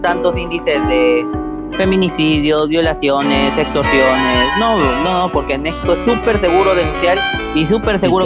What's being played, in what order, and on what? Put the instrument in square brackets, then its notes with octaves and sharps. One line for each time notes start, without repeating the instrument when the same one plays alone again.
[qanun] B3 C4 D4
D4 D#4 G#4 D#5
C5 D#5 E5
[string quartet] A3 C4 D4
A#4 C#5 D#5 E5 A#5
G#5 B5 C6 F#6 A#6
G3 F#4 B4 E5 F5
[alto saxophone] D4
F#3
G4
G#3
D#3
C#4
G5
A4
G#3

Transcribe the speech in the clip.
tantos índices de, feminicidios, violaciones, extorsiones. No, no, no, porque en México es súper seguro denunciar y súper seguro